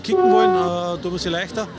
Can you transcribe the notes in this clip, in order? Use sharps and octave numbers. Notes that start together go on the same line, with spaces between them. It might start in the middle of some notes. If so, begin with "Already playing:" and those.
F#4